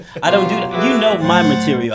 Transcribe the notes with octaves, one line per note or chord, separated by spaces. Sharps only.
B2 F#3 F4 G4
F#4 G#4 A4 B4 E5 D6
D2 A2 F#3 C5 F#5 A6